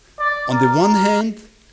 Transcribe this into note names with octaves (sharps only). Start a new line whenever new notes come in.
D5
A#4
A#4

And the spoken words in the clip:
On the one hand,